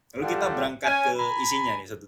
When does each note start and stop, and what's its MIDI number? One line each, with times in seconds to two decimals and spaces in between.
0.21 0.65 55
0.21 0.65 65
0.21 0.65 67
0.21 0.65 69
0.21 0.65 78
0.84 1.10 61
0.84 1.10 80
1.17 1.78 80
1.17 1.78 82
1.17 1.78 83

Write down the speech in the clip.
Lalu kita berangkat ke isinya nih satu.